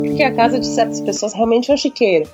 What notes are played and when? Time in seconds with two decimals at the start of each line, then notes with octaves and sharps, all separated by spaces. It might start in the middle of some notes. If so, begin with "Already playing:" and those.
Already playing: D3 A3 D4
0.12 D3
0.42 A3 D4